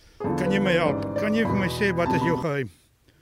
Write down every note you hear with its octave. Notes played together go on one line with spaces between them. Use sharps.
G#4
E2 D3 F3 A4
B4
C5
A1 G#2 E3 D5
D5
E2 B2 B5
C2 B2 A5
B5